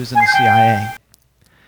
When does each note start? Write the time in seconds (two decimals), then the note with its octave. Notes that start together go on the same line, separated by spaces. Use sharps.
0.15 G#5
0.21 C7
0.27 G6
0.33 G5